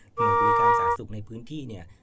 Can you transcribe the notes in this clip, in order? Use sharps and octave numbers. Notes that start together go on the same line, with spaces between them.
A#4 D6